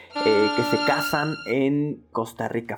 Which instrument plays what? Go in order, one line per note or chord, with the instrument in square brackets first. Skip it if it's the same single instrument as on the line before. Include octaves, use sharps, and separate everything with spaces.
[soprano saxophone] D4 [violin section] F6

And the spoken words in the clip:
eh, que se casan en Costa Rica.